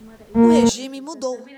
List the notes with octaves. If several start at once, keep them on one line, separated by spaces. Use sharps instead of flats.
A#3